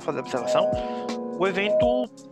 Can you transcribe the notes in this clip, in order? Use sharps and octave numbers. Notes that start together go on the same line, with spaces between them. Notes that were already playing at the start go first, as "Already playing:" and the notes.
B3 B5
G#5
G#3
F#5
A#2
B4
A#2
B3
G#3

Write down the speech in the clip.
fazer observação, o evento